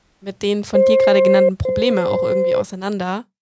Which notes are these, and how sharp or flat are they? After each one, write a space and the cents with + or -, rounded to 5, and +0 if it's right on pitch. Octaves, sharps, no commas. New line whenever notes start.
C5 +20
C5 -20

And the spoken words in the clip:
mit den von dir gerade genannten Probleme auch irgendwie auseinander,